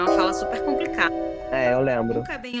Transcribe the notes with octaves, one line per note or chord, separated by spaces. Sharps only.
E4 G4 C5 D5 D#5 F#5
F#5